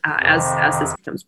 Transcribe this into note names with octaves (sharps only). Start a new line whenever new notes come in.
F2 C3 D#3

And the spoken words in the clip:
uh, as as this becomes